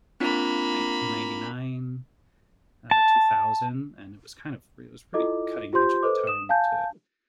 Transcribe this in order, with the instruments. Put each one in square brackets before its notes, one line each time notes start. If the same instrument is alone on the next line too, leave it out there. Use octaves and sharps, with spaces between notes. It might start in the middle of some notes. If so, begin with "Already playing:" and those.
[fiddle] A#3 B5 [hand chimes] C4 D4 F4
[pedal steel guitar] A5
[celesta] E4 F4 A4 D#5 D6
F4 G4 C5 C6 G6
A4 B4 C5 D#5 D6
D#6 E7
F5 G#5 A5 G6